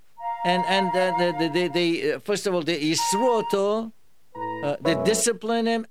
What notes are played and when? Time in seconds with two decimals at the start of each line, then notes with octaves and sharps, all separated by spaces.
0.19 F5 A#5
2.98 A#5
4.36 A2 B4 A#5
4.85 F#2 G#3 B4 C#5 E5